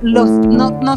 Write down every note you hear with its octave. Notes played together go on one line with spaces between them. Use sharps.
A2
D3